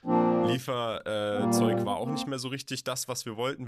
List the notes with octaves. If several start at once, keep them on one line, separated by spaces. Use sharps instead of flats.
A#2 F3 A#3 C4 D4
B3
A#2 G3 A#3 C4
B3
A#3 C4
B3
A#3 C4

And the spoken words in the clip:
Lieferzeug Zeug war auch nicht mehr so richtig das, was wir wollten.